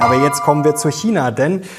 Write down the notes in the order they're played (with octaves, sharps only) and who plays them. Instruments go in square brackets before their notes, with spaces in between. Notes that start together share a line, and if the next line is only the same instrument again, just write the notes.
[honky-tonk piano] F5 B5 D6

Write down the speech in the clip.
Aber jetzt kommen wir zu China, denn